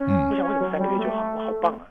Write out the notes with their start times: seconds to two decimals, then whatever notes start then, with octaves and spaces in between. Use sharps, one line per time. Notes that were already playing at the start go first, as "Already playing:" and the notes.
Already playing: C#4
0.41 C#4
0.61 F#3
0.79 G3
0.99 A3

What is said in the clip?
嗯，我想为什么三个月就好？我好棒啊！